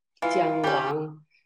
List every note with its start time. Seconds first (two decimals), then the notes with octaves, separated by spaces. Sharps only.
0.22 E3 F4
0.64 G3 C#4 G4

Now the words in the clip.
姜王，